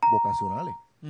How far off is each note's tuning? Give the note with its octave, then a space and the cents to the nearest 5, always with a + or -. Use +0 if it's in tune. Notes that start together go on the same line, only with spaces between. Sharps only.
A#5 +0